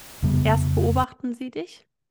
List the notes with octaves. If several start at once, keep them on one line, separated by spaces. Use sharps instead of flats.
F2 C#3 G3 B3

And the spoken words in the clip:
erst beobachten sie dich